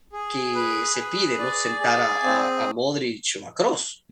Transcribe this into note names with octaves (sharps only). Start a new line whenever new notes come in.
G#4
B4
G#4
D5
G#4
C4